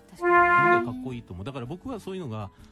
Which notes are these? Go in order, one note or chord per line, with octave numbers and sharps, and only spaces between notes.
F4